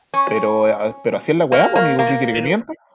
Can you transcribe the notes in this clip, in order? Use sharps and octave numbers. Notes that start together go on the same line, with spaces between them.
C#4
A#3
A#3
A#3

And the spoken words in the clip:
Pero, eh, pero así es la weá, pues, amigo, ¿qué Pero- quiere que pero- mienta?